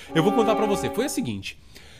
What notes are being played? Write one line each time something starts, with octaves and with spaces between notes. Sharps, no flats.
C#4 G4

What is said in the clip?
Eu vou contar para você. Foi a seguinte.